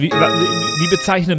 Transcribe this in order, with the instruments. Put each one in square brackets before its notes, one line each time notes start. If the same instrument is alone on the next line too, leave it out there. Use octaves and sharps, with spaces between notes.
[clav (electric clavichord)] A2 G#4 C#5 [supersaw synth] D#6 A#6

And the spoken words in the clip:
Wie, wie, wie bezeichnet